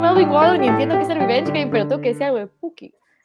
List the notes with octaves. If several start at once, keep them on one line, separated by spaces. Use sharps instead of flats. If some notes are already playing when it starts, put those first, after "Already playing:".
Already playing: A2
G3 G5
A2 A4
G4
A2 A4
A2 G4
G3 G4
D3
D3